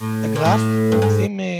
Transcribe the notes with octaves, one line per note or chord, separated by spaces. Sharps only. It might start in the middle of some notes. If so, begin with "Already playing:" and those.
Already playing: A2
A#2
A2
G2
G#2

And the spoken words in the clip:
את הגרף, שים